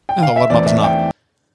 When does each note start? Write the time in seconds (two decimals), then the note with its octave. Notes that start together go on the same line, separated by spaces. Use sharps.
0.09 G5
0.22 F5
0.36 E5
0.50 E2 E3 A3 C4 D5
0.66 E5
0.84 G5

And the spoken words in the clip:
Já. þá var maður bara svona